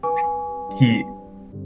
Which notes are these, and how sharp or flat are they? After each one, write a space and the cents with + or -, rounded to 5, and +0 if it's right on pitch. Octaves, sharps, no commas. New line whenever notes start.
B4 -15 G#5 +0 C#6 +45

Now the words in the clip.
que